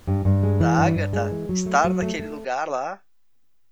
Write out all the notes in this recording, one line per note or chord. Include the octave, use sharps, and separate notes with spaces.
G2
G2
G#3
E3
G2
G2
G#3
E3
F#3
A3
F#3
A3
A3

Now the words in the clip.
da Agatha estar naquele lugar lá